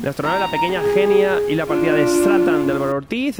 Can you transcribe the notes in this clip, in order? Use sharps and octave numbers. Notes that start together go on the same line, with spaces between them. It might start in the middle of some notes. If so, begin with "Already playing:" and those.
A#5
G#4
D4 F4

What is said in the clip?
La astronave La Pequeña Genia y la partida de Stratan de Álvaro Ortiz.